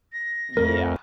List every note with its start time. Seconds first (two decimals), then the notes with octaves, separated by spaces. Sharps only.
0.13 A#6
0.57 F2 A3 C4 A#4